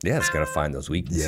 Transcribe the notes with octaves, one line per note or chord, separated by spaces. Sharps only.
F4 C5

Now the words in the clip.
Yeah, it's got to find those weaknesses.